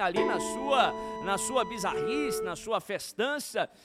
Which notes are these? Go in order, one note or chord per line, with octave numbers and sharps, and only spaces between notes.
A3 D#4 F4 F#4 B5
F#4 A4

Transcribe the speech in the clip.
ali na sua, na sua bizarrice, na sua festança,